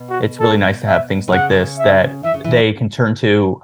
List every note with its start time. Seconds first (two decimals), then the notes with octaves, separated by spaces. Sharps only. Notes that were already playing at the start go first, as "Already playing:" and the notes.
Already playing: B2
0.10 F#4
0.40 A4
0.87 E5
1.28 E3
1.32 C#3 F#5
1.78 E5
2.24 E3 E5
2.34 C#3
2.44 E3